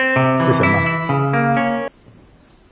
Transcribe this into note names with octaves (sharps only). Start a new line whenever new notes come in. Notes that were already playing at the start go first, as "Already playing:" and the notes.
Already playing: C4
C3
E3
E4
E4
C#3
A#3
C#4